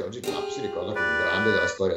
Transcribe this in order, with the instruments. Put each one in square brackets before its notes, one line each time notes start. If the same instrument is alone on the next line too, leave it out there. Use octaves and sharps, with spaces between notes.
[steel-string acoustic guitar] F4 G4 G#4
[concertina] B4 D5